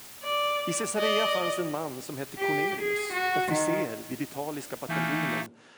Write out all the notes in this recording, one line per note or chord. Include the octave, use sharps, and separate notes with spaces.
D5
D5 D#5
G4
G#4
F#4
D#3
E3 A3 A#3 D#4 G#5 F6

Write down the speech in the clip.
I Caesarea fanns en man som hette Cornelius, officer vid italiska bataljonen.